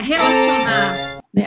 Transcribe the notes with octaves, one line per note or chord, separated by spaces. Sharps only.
C4 A4 A5 A#5 D6
C#3 F5 A6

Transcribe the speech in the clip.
relacionar né,